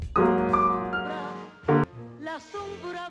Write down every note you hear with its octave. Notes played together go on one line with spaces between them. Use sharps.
G#2 F#3 A#3 D#6
D6
F6
D3 A#3